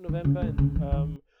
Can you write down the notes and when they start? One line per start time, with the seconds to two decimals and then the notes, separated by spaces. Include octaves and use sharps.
0.09 D#3
0.24 C#3
0.42 A2
0.58 C#3
0.76 E3
0.92 D#3